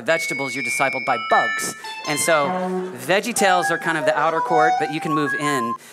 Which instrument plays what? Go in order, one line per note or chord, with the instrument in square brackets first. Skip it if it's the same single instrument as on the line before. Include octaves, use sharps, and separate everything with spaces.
[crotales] C#7
D7
E6
A6
[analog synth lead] A5
C6
F#3
[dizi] G5
G#6
A#5
D#5
B4
B5
F#5
G5
C#6
G#6
C6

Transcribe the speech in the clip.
vegetables, you're discipled by bugs. And so Veggie Tales are kind of the outer court, but you can move in